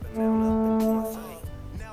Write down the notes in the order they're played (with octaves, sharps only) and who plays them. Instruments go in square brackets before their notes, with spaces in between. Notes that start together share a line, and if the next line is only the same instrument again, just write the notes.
[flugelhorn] A3